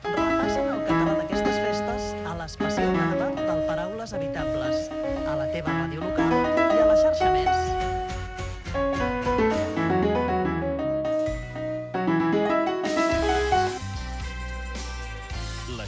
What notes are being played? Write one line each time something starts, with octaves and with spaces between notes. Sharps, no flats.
G#4 G#5
E4 E5
E4 E5
G#3 G#4
C#4
D#4
E3 E4
D#4
G#3 G#4
G#3 G#4
G#3 G#4
F#3 F#4
E3 E4
C#4
D#4
C#4
D#4
D#4
D#4
C#4
D#4
E3 E4
D#4
E3 E4
B3 B4
D#4 D#5
E4 E5
D#4 D#5
F#4 F#5
F#4 F#5
C#4 C#5
C#5
B3 B4
B3 B4
A3 A4
D#4
D#4
E3 E4
F#3 F#4
G#3 G#4
B3 B4
F#3 F#4
E3 E4
C#4
D#4
D#4
D#4
F#3 F#4
E3 E4
E3 E4
G#3 G#4
D#5
E4 E5
F#4 F#5
D#4 D#5
E4 E5
E4 E5
G#4 G#5
F#5
G#4 G#5
F#4 F#5